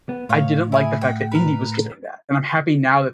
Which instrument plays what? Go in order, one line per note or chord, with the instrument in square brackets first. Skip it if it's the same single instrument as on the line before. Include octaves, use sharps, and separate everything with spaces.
[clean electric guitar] B3
[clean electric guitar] A2 [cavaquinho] C#5 F5 C#6
[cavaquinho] E4 G#4 G#5
F#5 G5
A#4 B4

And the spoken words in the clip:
I didn't like the fact that indie was getting that, and I'm happy now that